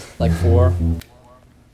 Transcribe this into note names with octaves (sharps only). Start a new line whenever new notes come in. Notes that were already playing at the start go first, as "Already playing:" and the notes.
E2
F2
E2